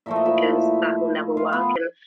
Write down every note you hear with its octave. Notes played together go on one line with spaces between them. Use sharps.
A#2 F3 A3 E5
D#5
E4 E5
F4 F5
B3 B4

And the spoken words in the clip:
because that will never work and